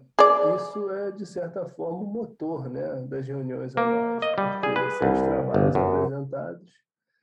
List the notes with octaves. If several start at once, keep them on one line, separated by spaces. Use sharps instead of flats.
G#4 D5
A#3
D#5
G3
G#4
B4
C2
G1
F#2